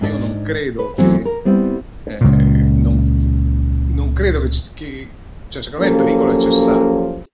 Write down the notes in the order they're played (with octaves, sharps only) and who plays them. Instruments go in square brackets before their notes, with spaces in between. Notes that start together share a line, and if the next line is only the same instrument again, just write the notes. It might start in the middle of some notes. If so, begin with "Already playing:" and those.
[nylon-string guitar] G#2 D4 G#4 D5
B4
E2 E3 F#3 A3 C4 F#4
A#4
G3 B3 C4 E4
[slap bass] C#2 A#2
[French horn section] F3 F#3 A#3 C#4 G4 A4